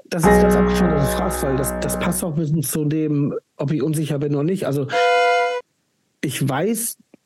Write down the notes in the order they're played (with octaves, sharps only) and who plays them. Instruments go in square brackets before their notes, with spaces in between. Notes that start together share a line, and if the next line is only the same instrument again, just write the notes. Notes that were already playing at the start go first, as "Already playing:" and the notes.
[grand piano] B1 G#4 A#6
[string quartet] B4 [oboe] F5